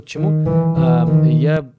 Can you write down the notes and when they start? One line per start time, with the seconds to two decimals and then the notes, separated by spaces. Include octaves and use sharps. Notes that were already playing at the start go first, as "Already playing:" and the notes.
0.15 D#3
0.46 E3
0.76 E3
1.07 D#3